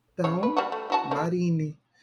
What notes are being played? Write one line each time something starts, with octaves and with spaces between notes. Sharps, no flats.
C#3 C#5
B4
G3 A#3 F#4
A3
E4 F#4 A5
A3 A#3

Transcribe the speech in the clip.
Então, Marine.